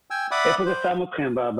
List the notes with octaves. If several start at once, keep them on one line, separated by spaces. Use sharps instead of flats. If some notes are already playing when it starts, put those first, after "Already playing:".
G5 G#5 E6
D5 E5 F#5 B5 D6 D#6
C5